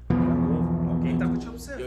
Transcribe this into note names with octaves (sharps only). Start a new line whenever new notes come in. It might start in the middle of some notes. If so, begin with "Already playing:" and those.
E2 B2 F3